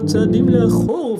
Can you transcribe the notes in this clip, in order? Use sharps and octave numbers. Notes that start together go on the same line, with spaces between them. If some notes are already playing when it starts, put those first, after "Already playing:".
Already playing: G2 D#3
A#1
A#1